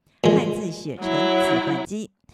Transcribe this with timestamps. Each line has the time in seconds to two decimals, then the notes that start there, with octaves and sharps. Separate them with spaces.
0.24 A#2 G#3
1.00 F#3 E4